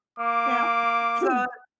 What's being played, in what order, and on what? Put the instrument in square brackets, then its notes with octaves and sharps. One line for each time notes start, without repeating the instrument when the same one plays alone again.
[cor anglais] A#3 [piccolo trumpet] D6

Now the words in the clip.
ja. Så